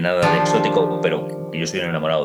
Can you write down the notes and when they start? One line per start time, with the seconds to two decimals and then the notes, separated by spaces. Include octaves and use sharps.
0.22 D#3 F3 D4 F4 G4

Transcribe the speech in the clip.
nada de exótico, pero yo soy un enamorado